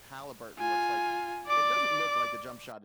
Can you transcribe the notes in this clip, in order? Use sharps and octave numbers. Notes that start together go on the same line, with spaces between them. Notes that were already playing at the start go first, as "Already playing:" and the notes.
F4 G#5
D5 D6